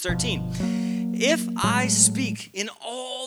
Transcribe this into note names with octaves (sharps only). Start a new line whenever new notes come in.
G1 B2 F3
F#3 A#3
A2 F#3 G#3 A3